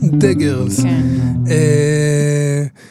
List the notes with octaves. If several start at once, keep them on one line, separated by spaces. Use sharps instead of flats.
D3
D4
G2 C4
G2 D4
G2
B2 C4
E2
B2
B2